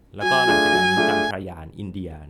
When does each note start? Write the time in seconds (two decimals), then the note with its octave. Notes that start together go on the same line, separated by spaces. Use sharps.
0.23 F#3 G#5
0.47 A3 D4 F4 G#4
0.72 F#3
0.96 A3 D4 F4 G#4